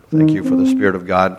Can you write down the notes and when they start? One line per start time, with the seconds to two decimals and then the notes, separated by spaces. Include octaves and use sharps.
0.12 D#3
0.44 C4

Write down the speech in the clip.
Thank you for the Spirit of God.